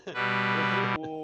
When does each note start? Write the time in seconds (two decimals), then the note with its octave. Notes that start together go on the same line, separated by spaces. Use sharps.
0.14 B2 G3 B4